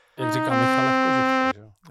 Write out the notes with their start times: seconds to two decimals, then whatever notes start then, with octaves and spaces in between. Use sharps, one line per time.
0.20 D#4
0.50 C4